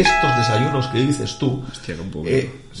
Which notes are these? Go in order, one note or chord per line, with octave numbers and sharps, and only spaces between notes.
E5 G#5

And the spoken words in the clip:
estos desayunos que dices tú, Hostia, con público. eh,